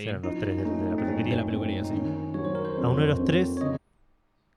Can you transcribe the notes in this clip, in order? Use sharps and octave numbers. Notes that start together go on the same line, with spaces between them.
F3 D#4
C#4
A3 D#4
C4
F#2 C#4
F#2 C4
D#4
D#3 C#4
F#3 C#5
C5
A#4
C5
F2
C4
C#5
C#3 D#5